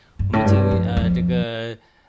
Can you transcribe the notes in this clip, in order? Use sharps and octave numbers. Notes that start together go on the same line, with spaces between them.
G2
A2
G2
F2
F2